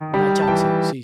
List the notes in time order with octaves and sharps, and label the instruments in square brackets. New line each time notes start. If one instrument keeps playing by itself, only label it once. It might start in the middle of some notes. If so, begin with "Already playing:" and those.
Already playing: [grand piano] D#3
G3 G5
A5
E3 G5